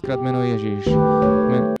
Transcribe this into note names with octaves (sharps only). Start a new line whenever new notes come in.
G4
D#3 A3 G4 B4
A3 C#5